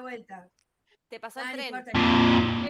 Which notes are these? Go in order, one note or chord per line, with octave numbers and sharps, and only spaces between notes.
F2 A#2